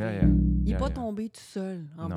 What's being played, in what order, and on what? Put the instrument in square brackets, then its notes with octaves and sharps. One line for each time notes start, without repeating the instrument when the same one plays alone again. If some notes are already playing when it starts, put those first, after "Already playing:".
[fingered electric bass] B1 E3 G3 D4